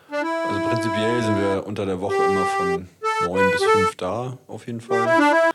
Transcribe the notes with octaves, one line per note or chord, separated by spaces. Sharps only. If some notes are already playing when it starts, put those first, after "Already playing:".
D4
E4
G4
A4
B4
G4
A4
G4
E4
D4
E4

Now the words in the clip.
Also prinzipiell sind wir unter der Woche immer von 9 bis 5 da, auf jeden Fall.